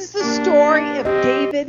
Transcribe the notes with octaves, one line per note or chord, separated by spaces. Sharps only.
A#3 D4 G4
C4 G4 D#5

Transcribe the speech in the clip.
is the story of David